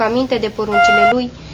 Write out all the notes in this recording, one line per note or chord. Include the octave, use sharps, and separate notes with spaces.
F5